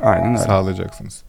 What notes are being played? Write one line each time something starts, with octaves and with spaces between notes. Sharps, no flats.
E5
G#5
F5